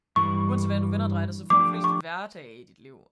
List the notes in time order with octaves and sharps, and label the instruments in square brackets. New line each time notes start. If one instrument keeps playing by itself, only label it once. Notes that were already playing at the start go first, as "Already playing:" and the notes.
[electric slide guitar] G2 E3 G3 [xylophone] C#6
[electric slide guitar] F3 A3 D4 G4 [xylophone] D6
[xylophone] C#6